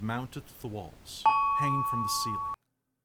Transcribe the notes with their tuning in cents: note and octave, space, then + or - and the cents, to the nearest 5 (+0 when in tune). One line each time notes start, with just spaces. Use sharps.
A5 +0 C#6 +20